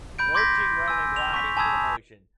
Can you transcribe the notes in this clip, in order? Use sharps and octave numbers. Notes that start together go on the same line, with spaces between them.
B5 G6 D7
C6 D6 G6 G#6 A#6 B6
G#5 E6
F7
C#6 B6
G#5 A5 B5 D#6 E6 G#6